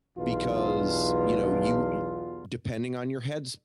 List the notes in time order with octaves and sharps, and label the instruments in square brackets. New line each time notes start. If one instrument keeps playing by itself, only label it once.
[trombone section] B1 E2 B2 F4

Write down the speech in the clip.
because, you know, you, depending on your head